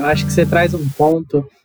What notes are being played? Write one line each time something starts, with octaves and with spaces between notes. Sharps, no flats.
F2 D3 G3